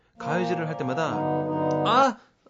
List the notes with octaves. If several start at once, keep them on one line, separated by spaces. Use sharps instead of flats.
A#2 F3 A#3
A#2 F3 A#3
G2 D3 F#3 B3 D#4
G2 D3 F#3 B3 D#4
A3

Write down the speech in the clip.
가위질을 할 때마다 아,